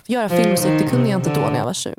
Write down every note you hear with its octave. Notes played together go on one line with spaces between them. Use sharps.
F3
D#3
C3
D3